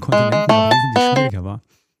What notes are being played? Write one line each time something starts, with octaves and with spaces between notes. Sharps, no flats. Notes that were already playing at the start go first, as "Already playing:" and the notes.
G#3
G#3
A3
A5
B3
C4